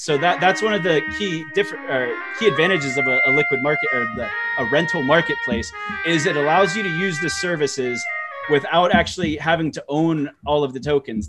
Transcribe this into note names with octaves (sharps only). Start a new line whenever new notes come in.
F4
D#4
C#4
D#4
D#4
C#4
D#4
F4
G4
C#5
D#5
F5
F5
F5
F5
D#5
G#4
A#4
G#4
G4
D#4
D#4
F4
G4
F5
D#5
D#5
C#5
A#4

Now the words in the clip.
So that that's one of the key different or key advantages of a, a, liquid market or the a rental marketplace is it allows you to use the services without actually having to own all of the tokens.